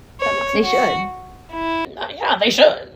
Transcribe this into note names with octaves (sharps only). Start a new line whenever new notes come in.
C#5
F#4
E4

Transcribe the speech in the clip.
That makes sense. They should. Uh, yeah, they should.